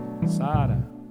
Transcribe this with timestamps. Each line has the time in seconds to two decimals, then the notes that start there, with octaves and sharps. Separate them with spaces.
0.22 E3 F3 G3
0.53 C2 A2 C3 F#3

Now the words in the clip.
Sara,